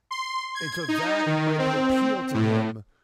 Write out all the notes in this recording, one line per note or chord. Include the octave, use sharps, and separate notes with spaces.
C6
G#6
D#4
D#3
C4
A2